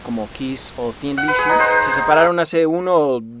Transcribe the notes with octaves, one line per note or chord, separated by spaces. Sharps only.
F#5
B4
G#4
D#4
C5